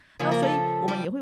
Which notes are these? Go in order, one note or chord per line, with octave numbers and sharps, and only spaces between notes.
C#3 F3 A#3 C#4 C#5
A#3 A#4
A3 A4
G3 G4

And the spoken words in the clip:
然后所以我们也会。